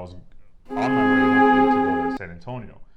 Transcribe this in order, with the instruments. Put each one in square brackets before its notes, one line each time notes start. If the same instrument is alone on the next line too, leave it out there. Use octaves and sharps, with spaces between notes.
[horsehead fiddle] C4 G#4